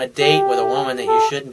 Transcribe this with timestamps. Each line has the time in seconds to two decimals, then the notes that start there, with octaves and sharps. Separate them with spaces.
0.20 G4
1.07 A4